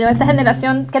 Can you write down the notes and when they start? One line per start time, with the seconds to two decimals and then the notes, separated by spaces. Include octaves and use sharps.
0.06 A#3
0.12 B2
0.19 C4
0.25 C3